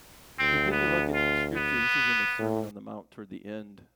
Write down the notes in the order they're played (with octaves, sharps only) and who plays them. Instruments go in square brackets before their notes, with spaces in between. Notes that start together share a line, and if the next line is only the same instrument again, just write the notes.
[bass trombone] D2 [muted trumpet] C4
[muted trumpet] B3
F4
B3
[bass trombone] A2